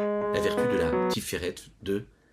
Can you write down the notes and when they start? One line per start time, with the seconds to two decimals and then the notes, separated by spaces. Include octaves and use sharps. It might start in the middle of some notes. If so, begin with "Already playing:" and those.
Already playing: G#3
0.21 G#3
0.57 B3
0.93 F#3